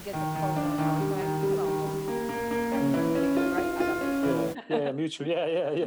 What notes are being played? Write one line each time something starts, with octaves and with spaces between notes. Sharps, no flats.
D#3
D#3
D4
D#3
G3
D#3
G3
D#3
G3
A#3
A#3
A#3
C#4
E3
C#4
F4
F4
F4
C#4
E3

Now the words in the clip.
gets exposure on our side you know just the kind mm. of thing we do right adam? Yeah yeah mutual yeah yeah yeah.